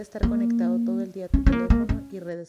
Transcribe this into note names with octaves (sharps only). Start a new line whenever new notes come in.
A#3
C#4
C#4
A#3
A#3
C#4